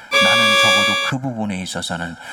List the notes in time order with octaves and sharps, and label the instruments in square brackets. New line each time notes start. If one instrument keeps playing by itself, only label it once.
[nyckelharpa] C#5 D6